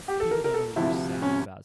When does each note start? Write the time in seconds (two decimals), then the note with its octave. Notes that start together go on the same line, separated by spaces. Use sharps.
0.08 G4
0.20 A4
0.31 A#4
0.44 A#4
0.54 A4
0.76 D2 C3 F3 E4
1.22 C#4